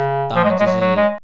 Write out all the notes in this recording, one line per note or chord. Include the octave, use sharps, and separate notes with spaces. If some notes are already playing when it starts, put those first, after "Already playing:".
Already playing: C#3
F3
G#3
F#3
G#3
F#3
F#3
G#3